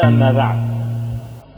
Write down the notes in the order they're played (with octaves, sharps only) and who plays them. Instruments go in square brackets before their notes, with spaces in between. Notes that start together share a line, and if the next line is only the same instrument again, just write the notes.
[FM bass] A#2